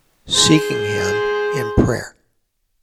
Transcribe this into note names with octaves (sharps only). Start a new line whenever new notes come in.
G#4 C5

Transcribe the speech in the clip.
seeking him in prayer.